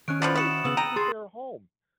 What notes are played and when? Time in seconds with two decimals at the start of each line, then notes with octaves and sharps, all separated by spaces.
0.08 D#3 C#4 F6 F#6 D7
0.22 D3 E3 F3 B5 A6 F#7
0.35 E4 F#4 D#6 C#7 E7
0.64 C#3 B3 D#6 E6 F#7
0.77 G5 A#5 D#7
0.96 G#4 C6 A6 C7